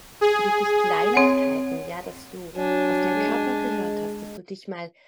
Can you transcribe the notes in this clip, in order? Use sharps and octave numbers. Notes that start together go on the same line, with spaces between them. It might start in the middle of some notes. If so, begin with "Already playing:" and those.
G#4
C4 C#5 F#5
F#3 D4 G#5
G#3